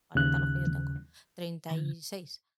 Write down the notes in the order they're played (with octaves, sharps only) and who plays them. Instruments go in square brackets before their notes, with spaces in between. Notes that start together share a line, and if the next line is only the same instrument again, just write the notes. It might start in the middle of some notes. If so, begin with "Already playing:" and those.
[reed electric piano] D#2 C#3 F#6